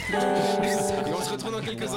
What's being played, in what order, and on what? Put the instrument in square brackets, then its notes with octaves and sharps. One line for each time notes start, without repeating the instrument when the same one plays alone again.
[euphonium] G3 [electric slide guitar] G#4 A4 F#5